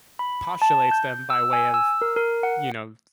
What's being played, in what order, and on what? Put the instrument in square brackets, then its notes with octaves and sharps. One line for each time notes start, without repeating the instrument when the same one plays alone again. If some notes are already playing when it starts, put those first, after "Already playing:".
[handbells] B5
A5
G6
E6
G#5
E6
A#4
A#4
F#5